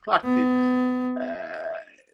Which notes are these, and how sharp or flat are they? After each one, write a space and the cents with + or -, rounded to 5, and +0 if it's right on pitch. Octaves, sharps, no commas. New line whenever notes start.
B3 +35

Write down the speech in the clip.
Claro que uh,